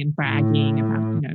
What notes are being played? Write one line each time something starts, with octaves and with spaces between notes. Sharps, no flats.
A2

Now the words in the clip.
and bragging about you know